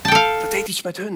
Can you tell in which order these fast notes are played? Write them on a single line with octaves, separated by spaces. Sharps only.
A5 G5 A4 F5